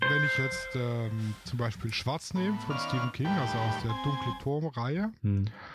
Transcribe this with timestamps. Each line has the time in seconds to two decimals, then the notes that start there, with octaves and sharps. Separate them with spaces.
0.02 C5
2.36 A2 B3
2.70 D#3 B3 C#4 D5 F5 F6
3.25 D#2 A2 G3 G4 B4 G5
3.89 C4 G#5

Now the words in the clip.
Wenn ich jetzt ähm, zum Beispiel Schwarz nehme von Stephen King, also aus der Dunkle Turm-Reihe, hm.